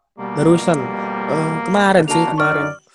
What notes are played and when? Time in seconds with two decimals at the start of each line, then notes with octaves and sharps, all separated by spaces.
0.19 B2 G3 A#3
0.77 F2 B2 G3
2.08 A#3 D4 F#4 A5 F7
2.38 F#2 D#4 D5 C#6 F6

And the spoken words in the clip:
barusan eh, kemarin sih, Barusan. kemarin.